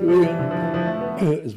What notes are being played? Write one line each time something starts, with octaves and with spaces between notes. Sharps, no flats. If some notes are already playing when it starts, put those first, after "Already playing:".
Already playing: G3
F3
E3
D3
F3
E3
F3
A3
B3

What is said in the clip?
wählen es